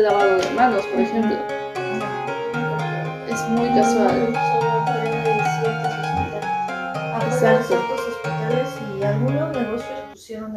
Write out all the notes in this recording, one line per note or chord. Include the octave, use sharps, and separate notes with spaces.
F#5
C#4 F5
C5
G#3
A#4
C#4
G#4
C#4
G#3
C#4
C3 F#4
C3 G#4
C#4 A#4
D#3 A#4
G#3 F4
C4
D#3 F4
C4 F#4
C4 A#4
D#3 C#5
D#3 G#5
D#3 A#5
C#4 F#5
G#5
D#3
G#5
D#3
F#5
D#3 F5
F#5
D#3
G#5
D#3
F#3 G#5
C4 F5
D#3 D#5
D#3 C#5
A#3 C5
A#3 A#4
A#3 C5
D#3 C#5
C#4 C5
C#3
C#3
G#3
G#3
C#4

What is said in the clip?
lavado de manos, por ejemplo. No, es muy casual. Es muy casual. Solo afuera de ciertos hospitales. Afuera de ciertos hospitales y algunos negocios pusieron